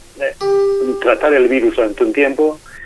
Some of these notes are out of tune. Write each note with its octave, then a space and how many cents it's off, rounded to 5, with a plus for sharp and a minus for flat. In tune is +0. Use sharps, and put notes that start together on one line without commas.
G4 +20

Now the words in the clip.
eh, tratar el virus durante un tiempo,